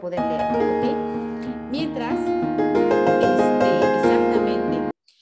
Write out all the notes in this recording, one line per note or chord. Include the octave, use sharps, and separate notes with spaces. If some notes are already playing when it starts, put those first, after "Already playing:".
D#2 D#5 G#5
D#5 G#5
D#2 A#4
D#4 G#4
D#2
D#2
D#2
D#3
D#2 F4
F4
D#3 F4
D#4 G#4
G#3 F4 A#4
G#4 C5
D#3 C5 F5
C5 F5
G#3 D#5 G#5
C5 F5
D#3
G#4 C5
D#2 F4 A#4
G#3
D#3